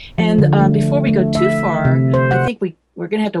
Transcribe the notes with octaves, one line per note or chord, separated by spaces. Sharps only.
F3
D3
A3
A3
E5
C3
C5
F#5